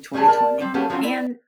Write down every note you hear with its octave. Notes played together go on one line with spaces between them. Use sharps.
B2 G3 A3 G#4 A5
A#4 D5 A5
G3 C4
F#3 A#3 B3 C#4 G4 A4
F3 F#3 A3 C4 C#4
E4 D5